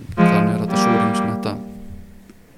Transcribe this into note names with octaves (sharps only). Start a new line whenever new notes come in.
F3 G#3
G3 A#3